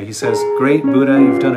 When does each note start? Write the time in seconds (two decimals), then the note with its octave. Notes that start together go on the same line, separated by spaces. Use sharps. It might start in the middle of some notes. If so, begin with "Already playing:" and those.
0.22 G#4 A#5
0.84 C#4 C#5
1.16 F4 G4 B4 F5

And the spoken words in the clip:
he says, Great Buddha, you've done